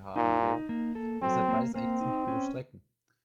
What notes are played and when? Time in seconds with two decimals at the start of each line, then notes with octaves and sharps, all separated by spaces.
0.16 A#2 D#4
0.43 D#4
0.69 A#3
0.95 A4
1.22 F#3 C4
1.48 A#3
1.75 A#3 C4
2.01 D#4
2.28 C#4